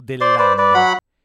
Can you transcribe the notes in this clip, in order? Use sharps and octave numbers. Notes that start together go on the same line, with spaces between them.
C5 D5 C6
B4 C5 D5
B4 D5
F#3 F#5 B5